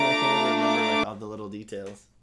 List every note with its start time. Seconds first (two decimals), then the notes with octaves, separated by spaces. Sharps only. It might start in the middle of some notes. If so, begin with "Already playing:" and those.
Already playing: A3 D4 F4 A#5 D6
0.59 A#5 D6